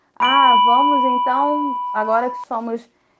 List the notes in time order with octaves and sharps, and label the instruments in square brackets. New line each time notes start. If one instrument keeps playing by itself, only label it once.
[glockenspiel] B5 D7 F#7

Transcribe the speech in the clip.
ah, vamos então, agora que somos